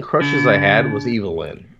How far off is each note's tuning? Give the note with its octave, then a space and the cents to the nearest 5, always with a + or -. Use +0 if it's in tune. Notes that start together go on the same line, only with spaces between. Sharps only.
D3 -45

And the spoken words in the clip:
crushes I had was Evelyn.